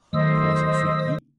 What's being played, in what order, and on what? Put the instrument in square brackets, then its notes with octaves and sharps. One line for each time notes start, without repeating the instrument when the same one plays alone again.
[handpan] D#3 F#3 A3 [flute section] C5 D#5 [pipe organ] D#6 E6